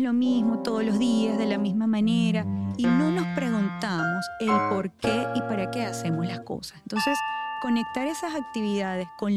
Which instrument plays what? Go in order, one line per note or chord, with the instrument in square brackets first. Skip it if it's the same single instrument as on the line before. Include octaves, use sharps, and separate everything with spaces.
[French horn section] F3 G3 C4 C#4
[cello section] F3
G2
[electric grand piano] F3
F5 F6 G6
G#2 C#5 F#5 C6 E6 C#7
[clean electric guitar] A#2 A#3 C#4
[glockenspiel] A5 D6 A6 F7